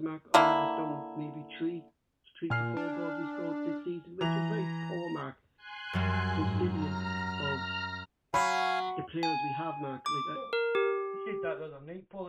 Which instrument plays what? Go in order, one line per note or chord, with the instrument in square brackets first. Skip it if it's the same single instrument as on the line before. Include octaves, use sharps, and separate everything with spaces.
[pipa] D3 A#3 E4
[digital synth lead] A#2 [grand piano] G#5 F6 C7
[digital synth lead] D4
[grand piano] E3 F7 [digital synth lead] A#5
[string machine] G#5 C6 F#6
[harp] F#2 F#3 G3
[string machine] G#2
A#5 F6
[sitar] F#3 [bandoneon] F5 G#5 [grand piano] B5
[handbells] G#5
D6
A#4
G4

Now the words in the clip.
Mark, I have us down maybe three, three to four goals we scored this season, which is very poor, Mark, considering of the players we have, Mark. Like, I, I said that the other night, Paul.